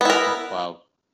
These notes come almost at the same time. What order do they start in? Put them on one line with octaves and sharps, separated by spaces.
B3 E4 A#4